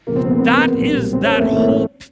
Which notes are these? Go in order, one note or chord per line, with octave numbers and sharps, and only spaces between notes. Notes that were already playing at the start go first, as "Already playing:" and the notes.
C#2 C3 F3 G#3 A#3
C4
B3
C4
B3
B1 A#2 G3
C4
C#4
A#3
A3
A1 A2 E3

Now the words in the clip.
That is that whole